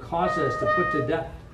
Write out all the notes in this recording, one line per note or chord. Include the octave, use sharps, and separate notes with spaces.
D#5
D#5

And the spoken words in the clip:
cause us to put to death